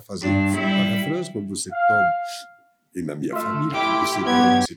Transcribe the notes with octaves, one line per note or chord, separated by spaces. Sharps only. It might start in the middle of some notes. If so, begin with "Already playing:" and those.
G2 D4
G3 E4
F5
A3 F4 E5
A3 E4 G4 G5 D6
G2 F#3 B3 G4 G#6